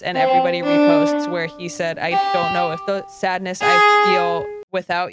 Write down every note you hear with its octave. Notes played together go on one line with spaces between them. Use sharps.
C4
D4
G4
G#4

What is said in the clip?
and everybody reposts where he said i don't know if the sadness i feel without